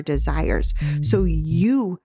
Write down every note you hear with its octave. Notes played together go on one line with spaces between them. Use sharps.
A1
G1
D#1
D3
A2
G#1
B2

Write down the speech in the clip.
desires. So you